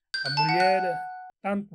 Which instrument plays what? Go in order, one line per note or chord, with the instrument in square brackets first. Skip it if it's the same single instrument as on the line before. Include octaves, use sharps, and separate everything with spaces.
[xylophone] G6
F#6
A5
F#5
F#6